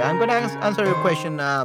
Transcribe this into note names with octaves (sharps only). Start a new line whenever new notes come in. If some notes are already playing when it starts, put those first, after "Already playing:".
Already playing: C#3 A#4
C#3
D#3 C5